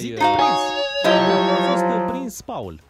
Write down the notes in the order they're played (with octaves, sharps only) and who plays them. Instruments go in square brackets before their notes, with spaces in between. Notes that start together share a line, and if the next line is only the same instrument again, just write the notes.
[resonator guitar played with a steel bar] D#4 F#4 F5
[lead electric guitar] C#5 [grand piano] G#5 D#6
[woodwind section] F3 F#3 [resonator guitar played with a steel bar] E4 G4 D#5
[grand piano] G3